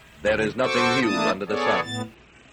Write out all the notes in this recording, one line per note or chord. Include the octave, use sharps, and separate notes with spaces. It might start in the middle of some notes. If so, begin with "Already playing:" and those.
D2
F#4 A4 C5 C#6 D6 E6
A3 A#3 D4 E4 A5 D#6
B3 G#4 A4 C#5 D5
A2 B3 A6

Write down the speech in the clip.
there is nothing new under the sun.